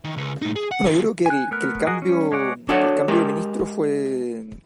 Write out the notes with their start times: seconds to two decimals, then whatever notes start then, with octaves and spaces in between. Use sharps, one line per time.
0.04 D#3
0.16 C#2
0.42 A2 D#4
0.56 G#4
0.71 F#5
0.85 D3 F3
1.26 G#5 F#6
1.51 A3 B3 A#4 F6 F#6
1.87 F#4 G#4 A#4 D#5 F#5
2.02 G3 C#4
2.32 G#3 C#5 D5 F#5
2.69 D4 F#4 A4 C#5 F#5
3.08 G#3 G4 A#4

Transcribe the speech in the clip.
Bueno, yo creo que el, que el cambio el cambio de ministro fue